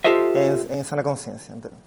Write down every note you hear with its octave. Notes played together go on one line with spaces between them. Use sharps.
F4 G4 A4 C5 D#5 E5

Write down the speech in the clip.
en, en sana conciencia.